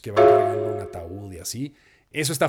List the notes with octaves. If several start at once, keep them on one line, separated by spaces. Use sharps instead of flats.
F4 F#4 G#4 C#5 E5 F5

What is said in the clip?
que van cargando un ataúd y así. Eso está